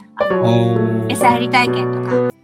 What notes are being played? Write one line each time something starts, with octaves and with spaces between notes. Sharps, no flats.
D5
F#3 C#5
A3
B2 D5
B2
B3